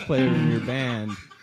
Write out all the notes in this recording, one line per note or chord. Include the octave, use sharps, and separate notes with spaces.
C4
F3
D#3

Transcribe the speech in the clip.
player in your band,